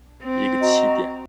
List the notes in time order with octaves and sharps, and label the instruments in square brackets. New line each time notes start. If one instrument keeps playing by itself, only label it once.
[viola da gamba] C4
[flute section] F#4 D#5 A#5